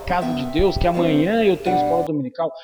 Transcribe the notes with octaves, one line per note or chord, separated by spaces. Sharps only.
F#2 F#3 B3 E5 G5
G2 D3 F#3 C4
B2 G3 D4 D5 F#5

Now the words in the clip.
casa de Deus, que amanhã eu tenho escola dominical,